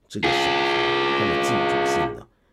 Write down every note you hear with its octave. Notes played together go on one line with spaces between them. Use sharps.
F4 G#4